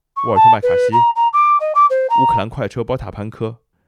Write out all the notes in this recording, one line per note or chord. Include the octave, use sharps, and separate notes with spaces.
C#6
A5
B4
A#5
A#5
D6
D#5
D6
C5
A#5